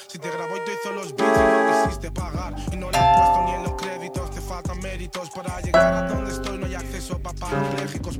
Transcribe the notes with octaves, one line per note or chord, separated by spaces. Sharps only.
A#4
A3 C#4 E4 G4 G#4
C3 F5 A5
F2 C#5 E5 F#6
C4
C#3 G3